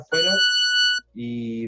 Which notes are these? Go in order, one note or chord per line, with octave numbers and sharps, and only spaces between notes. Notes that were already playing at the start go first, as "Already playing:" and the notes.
F#6